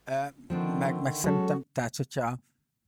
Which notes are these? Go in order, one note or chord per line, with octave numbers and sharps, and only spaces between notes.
D3 D#3 F3 C4 D4
F#3 G#3 C#4 F#4 A4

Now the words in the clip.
Meg, meg szerintem, tehát hogyha